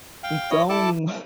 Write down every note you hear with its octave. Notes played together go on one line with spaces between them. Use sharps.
F5 G5
E4 C#5 D#5
E4 A4 A5 D6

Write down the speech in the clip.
Então,